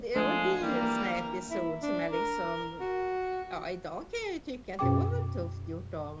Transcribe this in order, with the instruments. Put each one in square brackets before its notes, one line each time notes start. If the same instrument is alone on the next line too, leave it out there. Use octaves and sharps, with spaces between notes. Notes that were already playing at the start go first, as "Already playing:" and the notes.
[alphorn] F3 [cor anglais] G#3 [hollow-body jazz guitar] A3 D4
[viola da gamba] E3 A#3 [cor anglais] G3 [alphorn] A#4
[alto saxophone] E4
D4
A#4
F#4
[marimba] F#2 B2 C#4 G#4 G5 D6